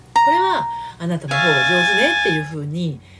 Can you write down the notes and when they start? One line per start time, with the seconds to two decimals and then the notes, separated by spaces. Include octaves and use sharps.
0.16 A#5
1.31 C#5 E5 F5 G#5 A6